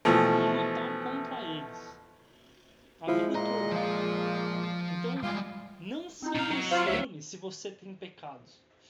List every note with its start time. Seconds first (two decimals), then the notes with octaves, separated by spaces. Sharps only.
0.05 B2 E3 F3 A3
3.07 F3 G#3 E4 F4
3.35 A#2 D#5 A#5
3.72 F3 F5
5.23 G3 G#3 F4
6.22 C4 D#4 E4
6.35 B2 F5
6.51 F#3 C4
6.71 F4 C5 F5 G6
6.87 D2 F#3 D#4 C#5 E5